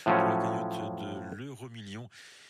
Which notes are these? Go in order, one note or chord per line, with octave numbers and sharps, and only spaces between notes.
A2 F3 F#3 C#4